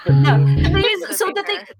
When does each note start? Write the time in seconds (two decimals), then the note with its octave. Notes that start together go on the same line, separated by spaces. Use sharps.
0.09 C#3
0.56 D#1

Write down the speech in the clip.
No, the thing is, so the thing,